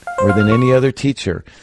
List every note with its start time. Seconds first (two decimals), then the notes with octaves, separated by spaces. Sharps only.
0.07 F5
0.18 C5
0.29 F5
0.40 F6
0.52 C#6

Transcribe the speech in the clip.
or than any other teacher.